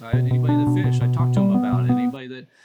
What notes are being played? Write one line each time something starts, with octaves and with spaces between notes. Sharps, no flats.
B2
B2
D4
B2
B2
B2
B2
G3
B3
B2
B3